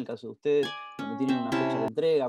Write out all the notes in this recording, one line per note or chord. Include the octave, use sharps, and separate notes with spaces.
D5 G#5
C#4
C4 E5
C3 C#4 E4 A5